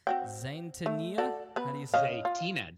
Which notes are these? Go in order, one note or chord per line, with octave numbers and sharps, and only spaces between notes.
C4 F#4 G5
A3
F#4 A4 D5
B3 B4
C#4 D#5 F5
F4